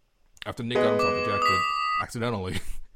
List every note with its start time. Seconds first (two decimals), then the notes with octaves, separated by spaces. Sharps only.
0.75 G#3 B3 D#5
0.99 D6
1.42 D#6 B6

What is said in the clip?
after Nick got himself ejected accidentally.